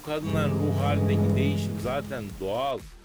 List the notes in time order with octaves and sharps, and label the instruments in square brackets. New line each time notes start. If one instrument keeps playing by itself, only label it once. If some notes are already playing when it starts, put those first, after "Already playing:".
[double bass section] G2 C#3 E3 G#3 A3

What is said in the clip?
kadınların ruh halindeki değişim zaten doğal,